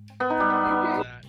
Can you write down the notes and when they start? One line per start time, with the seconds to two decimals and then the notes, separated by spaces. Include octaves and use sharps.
0.20 B3
0.30 D#4
0.40 G3
0.50 B3